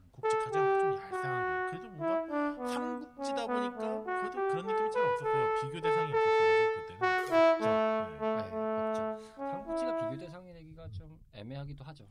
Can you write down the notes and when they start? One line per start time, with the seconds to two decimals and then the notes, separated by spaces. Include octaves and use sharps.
0.24 A4
0.52 G4
1.12 F#4
2.00 E4
2.30 D4
2.59 B3
3.19 C#4
3.48 B3
3.77 A3
4.07 F#4
4.36 G4
4.66 A4
4.95 B4
5.24 A4
5.83 A4
6.13 A4
7.02 F#4
7.32 E4
7.61 A3
8.20 A3
8.50 A3
9.39 C#4
9.67 E4